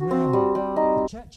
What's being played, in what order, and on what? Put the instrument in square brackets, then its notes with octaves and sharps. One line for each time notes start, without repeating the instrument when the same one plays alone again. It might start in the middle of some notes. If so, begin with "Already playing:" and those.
Already playing: [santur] D4 F#4
C4
G3
G3
D#4